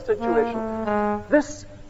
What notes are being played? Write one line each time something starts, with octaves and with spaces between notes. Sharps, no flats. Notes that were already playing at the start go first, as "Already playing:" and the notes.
A#3
A3
G#3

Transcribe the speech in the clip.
situation. This